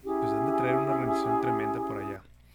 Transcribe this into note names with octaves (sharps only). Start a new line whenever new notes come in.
C#4 E4 G4 G#4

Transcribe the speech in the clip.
pues han de traer una organización tremenda por allá.